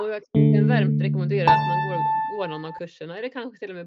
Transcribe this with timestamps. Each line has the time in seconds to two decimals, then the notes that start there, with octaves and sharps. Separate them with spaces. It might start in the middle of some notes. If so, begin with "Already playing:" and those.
0.35 D3 A3
1.47 A5